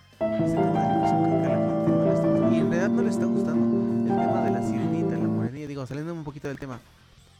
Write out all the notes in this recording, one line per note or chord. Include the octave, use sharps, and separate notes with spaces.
A2 E5
E3 E5
G3 F5
A2 G5
F5
G5
A2
F5
E3
G3 E5
D5
A2 E5
A2 D5
E3 D5
G3 E5
A2 D5
D5
A#2 E5
G3
A#2
G3
A#2
G3
A#2
G3
A#2
G3 G5
F5
A#2 E5
F5
G3
A2
E3
G3
A2